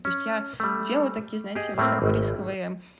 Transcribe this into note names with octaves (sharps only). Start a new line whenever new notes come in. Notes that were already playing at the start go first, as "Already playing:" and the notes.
C#4
G3 A3
G4 G#4 D#5
A2 A3 A#3 C4
G#1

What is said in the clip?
То есть я делаю такие, знаете, высокорисковые